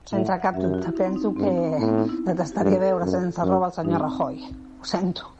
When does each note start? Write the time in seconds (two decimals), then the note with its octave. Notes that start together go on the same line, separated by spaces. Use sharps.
0.12 A2 E5
0.26 F#5
0.40 F#5
0.54 F#2 E5
0.64 G4
0.74 F#4
0.84 E4
0.95 D#4
1.06 C4
1.16 D#4
1.26 D#4
1.36 G2 C4
1.47 C4
1.57 D#4
1.68 C4
1.78 A2 B3
1.88 C4
1.98 D#4
2.09 E4
2.52 G4
2.60 G2 A4
2.82 A4
3.02 F#2
3.43 F#2
3.84 G2 D#4
3.95 C4